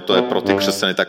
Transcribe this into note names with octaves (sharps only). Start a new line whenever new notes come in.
B2
G2